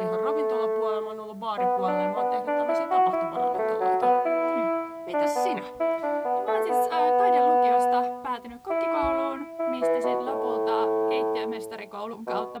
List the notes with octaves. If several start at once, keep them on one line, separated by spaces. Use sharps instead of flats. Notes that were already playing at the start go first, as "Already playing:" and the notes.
Already playing: A3
B3
B3
D4
B3
D4
E4
F#4
E4
B3
F#3
A3
F#3
B3
E4
D4
B3
E4
D4
B3
A3
B3
B3
E4
E4
E3
B2
A2
B2